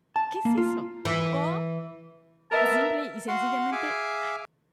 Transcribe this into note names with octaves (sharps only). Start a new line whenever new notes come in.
A5
A#3
F4
E3
B3 A#4 E5 A5
F#4 F5 F#5 C6
G#4 E5 F5 G#5 D6